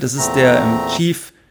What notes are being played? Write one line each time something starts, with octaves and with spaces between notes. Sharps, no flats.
E2 A#2 A3 C4 A#5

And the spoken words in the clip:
Das ist der ähm, Chief